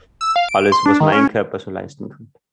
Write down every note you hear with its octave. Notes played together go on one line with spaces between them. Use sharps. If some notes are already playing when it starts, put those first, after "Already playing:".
E6
F5
D7
C6
D4
D#3
C#4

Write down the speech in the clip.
alles, was mein Körper so leisten kann.